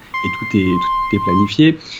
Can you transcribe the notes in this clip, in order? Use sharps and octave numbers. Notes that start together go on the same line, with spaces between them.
C6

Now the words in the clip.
et tout est, tout est planifié.